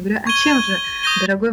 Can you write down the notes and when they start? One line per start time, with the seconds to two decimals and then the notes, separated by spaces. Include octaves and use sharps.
0.27 C#6 G#6 D#7 G7
1.03 D#6 G6 A#6 D#7 G7